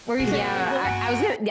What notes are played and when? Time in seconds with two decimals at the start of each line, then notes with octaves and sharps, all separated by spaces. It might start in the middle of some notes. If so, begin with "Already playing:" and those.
0.20 B2 A#3 F#4 G#4
0.85 G2 B3 F#5 G#5